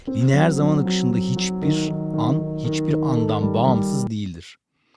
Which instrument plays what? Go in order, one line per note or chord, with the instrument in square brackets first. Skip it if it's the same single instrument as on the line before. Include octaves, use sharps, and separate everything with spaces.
[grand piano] C4
F#3
F#3
F#3
F#3
F#3
D#3
D#3
D#3
D#3
D#3
D#3
A4
G3
G3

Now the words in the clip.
Lineer zaman akışında hiçbir an hiçbir andan bağımsız değildir.